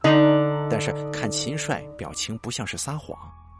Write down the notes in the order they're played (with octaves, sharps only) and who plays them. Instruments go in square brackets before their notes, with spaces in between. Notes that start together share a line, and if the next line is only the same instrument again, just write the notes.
[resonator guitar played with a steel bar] D3 [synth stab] D#4